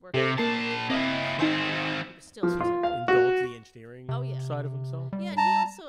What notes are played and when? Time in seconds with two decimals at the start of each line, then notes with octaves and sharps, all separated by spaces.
0.14 C3 G4 A4 C5
0.38 A#2 A#3 A#4 A5 C7
0.90 A#3 C4 E4 D#5 F5
1.39 D#3 C4 D#4 G#5 C6
2.43 F3
2.60 F4
2.83 F5
3.08 F#4
4.09 C3
5.13 G3
5.37 A5 A#5